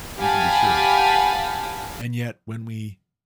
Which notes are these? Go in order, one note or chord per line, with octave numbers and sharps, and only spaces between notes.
G4 F5 F#5 G#5 A5 B5